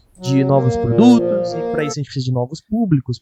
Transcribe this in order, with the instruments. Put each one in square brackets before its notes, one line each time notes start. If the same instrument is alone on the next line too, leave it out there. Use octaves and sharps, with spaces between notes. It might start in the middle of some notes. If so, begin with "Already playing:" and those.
[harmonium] F#3
A#3
A#2
F3
A#3
A4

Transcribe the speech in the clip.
de novos produtos, e para isso a gente precisa de novos públicos.